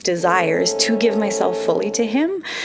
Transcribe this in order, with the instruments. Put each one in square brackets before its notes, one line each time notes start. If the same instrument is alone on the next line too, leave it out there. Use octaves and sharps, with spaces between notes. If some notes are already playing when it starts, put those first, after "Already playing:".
[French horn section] D#2 G#2 A3 C#4 A4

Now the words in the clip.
desires to give myself fully to him